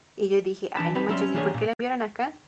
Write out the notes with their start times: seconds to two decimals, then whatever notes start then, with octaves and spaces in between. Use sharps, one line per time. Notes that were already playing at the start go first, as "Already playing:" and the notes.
0.76 E3 D4 A5 B5
0.95 C4 D#4 B4
1.09 F#3 G3 C#4 E5 C6
1.21 C#4
1.34 E3 A#3 D4 G4 G#4 C#5
1.54 A#2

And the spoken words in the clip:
Y yo dije, ay, no manches, ¿y por qué la enviaron acá?